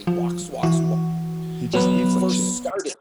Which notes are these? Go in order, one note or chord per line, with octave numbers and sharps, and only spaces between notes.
F3
E3 F#4
F#3 B3 B4